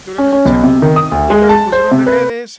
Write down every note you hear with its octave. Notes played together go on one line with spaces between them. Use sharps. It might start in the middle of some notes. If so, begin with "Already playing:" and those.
C#4
C#4
B1
C3
D#3
D#6
D2
G#3
A5
C5
C3
B4